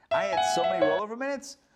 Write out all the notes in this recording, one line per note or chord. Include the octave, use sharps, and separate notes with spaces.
E5
G#5
F#5
E5
C#5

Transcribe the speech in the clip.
I had so many rollover minutes,